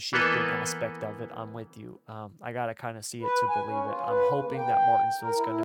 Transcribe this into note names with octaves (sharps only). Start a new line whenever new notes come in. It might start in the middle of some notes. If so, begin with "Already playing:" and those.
E3 A#3 B3 A4 B4 D#5
B4
G#5
C#4
F4
B4
C#3
A#3
G5
A#4
E4